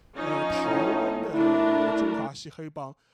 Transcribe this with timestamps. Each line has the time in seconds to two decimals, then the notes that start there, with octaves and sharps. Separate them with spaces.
0.16 F3 C#4 D#4
0.66 A2
1.34 A3 D4 E4 A#4